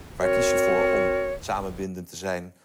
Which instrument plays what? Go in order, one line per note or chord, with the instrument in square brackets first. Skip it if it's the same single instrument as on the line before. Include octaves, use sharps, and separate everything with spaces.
[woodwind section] C4 F#4 A#4 C#5